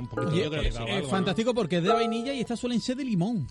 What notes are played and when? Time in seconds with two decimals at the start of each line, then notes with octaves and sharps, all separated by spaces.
0.17 D4 A4 C5
1.14 G#4
1.87 A4 A#4 F5 G#5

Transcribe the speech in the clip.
Un poquito Oye, de yo creo que sí. algo, ¿no? fantástico porque es de vainilla y estas suelen ser de limón.